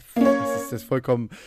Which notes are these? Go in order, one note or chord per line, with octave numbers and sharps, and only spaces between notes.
A#3 C#4 C#5